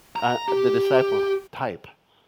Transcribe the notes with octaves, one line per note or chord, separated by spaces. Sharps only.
A#5
G4